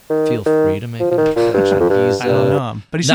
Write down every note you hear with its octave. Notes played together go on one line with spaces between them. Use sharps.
D#3
D#3
F3
F3
D#3
A#2
G2
F2
G2
G2